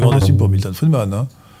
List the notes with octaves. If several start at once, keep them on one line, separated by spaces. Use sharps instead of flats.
C3
C#3
G2